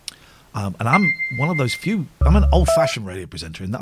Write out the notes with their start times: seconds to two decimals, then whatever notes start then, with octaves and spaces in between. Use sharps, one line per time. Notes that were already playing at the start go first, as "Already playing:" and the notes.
0.93 C7
2.21 C#2
2.68 E5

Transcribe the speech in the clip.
Um, and I'm one of those few, I'm an old fashioned radio presenter in that